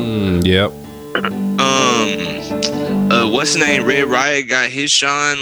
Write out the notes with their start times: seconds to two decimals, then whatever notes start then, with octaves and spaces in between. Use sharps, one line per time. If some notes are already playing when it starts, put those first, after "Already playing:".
Already playing: D2 A3 D4
0.37 D2
0.84 D3
1.15 G3
1.23 A3
1.31 D3 G3 B3
1.78 D2 A3 D4
2.25 D2 D4
2.38 E4
2.50 A3 D4
2.72 D3 B3
2.80 D4
2.86 G3 B3
3.20 D3
3.66 D2 A3 D4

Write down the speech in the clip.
Mm, yep. Um, uh, what's the name? Red Riot got his shine.